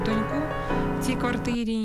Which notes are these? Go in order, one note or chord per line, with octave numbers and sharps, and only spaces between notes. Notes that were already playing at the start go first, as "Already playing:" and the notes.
Already playing: E1 D#2 C#3 A4 B4
C#5
D#5
C#5
G#1 F#2 C#3 F#3 B3 B4